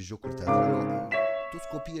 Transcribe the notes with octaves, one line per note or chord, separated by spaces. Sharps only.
C3
G#1 G#2 C#3 C4 D6
C#5 E5 B6 E7